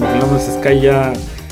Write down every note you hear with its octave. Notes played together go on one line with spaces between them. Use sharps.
D4 G4 C5 F#5 G5